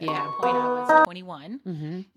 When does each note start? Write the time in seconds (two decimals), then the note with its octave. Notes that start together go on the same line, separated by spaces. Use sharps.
0.08 C#6
0.43 B3
0.89 D#4